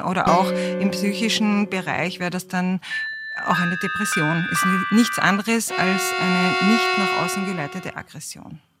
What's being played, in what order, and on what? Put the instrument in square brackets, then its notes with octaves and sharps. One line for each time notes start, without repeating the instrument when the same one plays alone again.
[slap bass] F#3 [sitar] D4 C5
[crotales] A6
D#6 G6 G#6 E7
D#6 F#6 G6 D7
D6 B6 F#7
[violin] F#4 F5